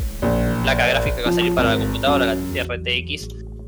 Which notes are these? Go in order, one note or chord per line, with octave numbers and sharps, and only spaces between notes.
A#1
F3
G#1
F#2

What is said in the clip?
placa gráfica que va a salir para la computadora, la RTX